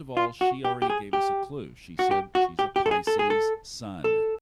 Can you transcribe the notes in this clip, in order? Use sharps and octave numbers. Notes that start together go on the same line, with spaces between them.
F4
F#4
G4
G4
G#4
G4
F#4
G4
F#4
G4
G4
A4
G#4
A4
G#4
A4
A4